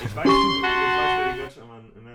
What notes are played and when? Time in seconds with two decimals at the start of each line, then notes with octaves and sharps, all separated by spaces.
0.25 C#4 G4 C6 C#6
0.63 F#4 F#5 A5 C6